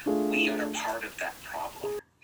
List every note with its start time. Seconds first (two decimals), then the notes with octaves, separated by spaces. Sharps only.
0.06 A3 D4 F4 G#4
1.84 G#4